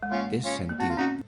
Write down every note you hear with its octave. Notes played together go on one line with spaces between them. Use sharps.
G#3
A#3 C#4 F4
C#4 F4
A#3
C4 F#4
F4
C#4 D#4 F#4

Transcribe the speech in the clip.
es sentir,